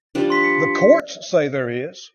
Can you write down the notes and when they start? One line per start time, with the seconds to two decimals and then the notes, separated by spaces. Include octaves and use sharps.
0.15 F3 G3 D4
0.30 C6 B6
0.44 C#7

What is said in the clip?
The courts say there is.